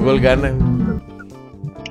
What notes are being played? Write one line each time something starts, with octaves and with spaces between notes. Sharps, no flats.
G#3
F1 B1
D#1 G#1 D3
B1
B1 B2 F3 B3
D#2 F#3 A3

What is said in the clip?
gol gana.